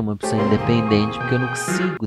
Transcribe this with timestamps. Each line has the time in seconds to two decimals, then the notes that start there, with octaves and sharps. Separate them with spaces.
0.23 A3 G4 G#4 C5 C#5
0.38 C3 A#3 C4 C6
0.58 D2 G#2 D#3 G#4
0.89 E2 C#6
1.21 B2 G5
1.68 E3 F#3 F4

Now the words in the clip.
uma pessoa independente, porque eu não consigo